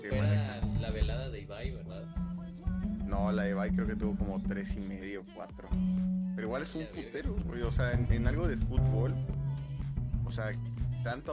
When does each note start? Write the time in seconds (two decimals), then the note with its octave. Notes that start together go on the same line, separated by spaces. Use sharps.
0.12 G#2
0.62 G#2
0.75 D3
0.89 D#3
1.01 D3
1.64 E3
2.16 F3
2.67 F#3
2.83 G#3
3.00 G3
3.12 G3
3.17 F#3
3.68 F#3
3.85 G#3
4.02 G3
4.19 G3
4.44 G3
4.70 G3
5.71 F#3
7.25 F3
7.37 E3
7.63 C#3
7.76 C3
7.93 B2
8.09 A2
8.26 A#2
8.44 A2
8.61 A#2
8.77 C3
9.29 C#3
9.79 C#3
9.97 B2
10.13 A#2
10.80 B2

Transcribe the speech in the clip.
que maneja. La velada de Ibai, ¿verdad? No, la de Ibai creo que tuvo como tres y medio, cuatro. Pero igual es un putero, güey. O sea, en, algo de fútbol, o sea, tanta